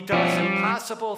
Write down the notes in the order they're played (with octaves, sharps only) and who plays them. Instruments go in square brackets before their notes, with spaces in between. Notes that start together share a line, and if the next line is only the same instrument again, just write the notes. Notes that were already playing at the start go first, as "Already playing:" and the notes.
[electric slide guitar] G2 B2 E4 [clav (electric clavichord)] F3 C#4 D5
[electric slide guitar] G3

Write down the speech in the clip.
does impossible